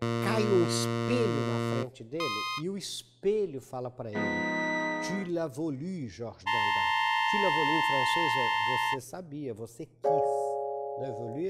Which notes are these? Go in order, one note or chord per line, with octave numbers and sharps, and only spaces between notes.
A#2
C6 D#6
F3 G#3 B3 D#4 B6
A5 A#5 C6
G#4 C#5 D5 F5 G#5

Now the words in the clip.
cai um espelho na frente dele e o espelho fala para ele, Tu l'as voulu, Georges Dandan. Tu l'as voulu em francês é você sabia, você quis. Né?